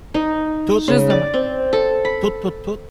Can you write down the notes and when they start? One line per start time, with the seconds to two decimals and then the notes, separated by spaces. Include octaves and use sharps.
0.14 D#4
0.88 C#3
1.10 D5
1.34 C4
1.73 A4
2.05 B5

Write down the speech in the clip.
Toutes? Juste demain. Toutes, toutes, toutes?